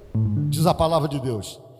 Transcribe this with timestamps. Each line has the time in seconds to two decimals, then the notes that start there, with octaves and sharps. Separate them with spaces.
0.15 A2
0.26 G#2
0.37 D3